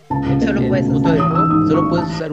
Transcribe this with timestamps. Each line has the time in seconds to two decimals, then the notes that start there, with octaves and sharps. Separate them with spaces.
0.10 C#2 A5
0.26 C#2
0.42 A3
0.57 B2
0.73 C#2
0.88 C#2
1.04 A1 A5
1.20 A1 D#6
1.31 D#6
1.35 D#3 E6
1.50 G#2 D#6
1.67 A1
1.74 C#6
1.82 A1
1.97 A5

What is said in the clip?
en el punto del juego, solo puedes usar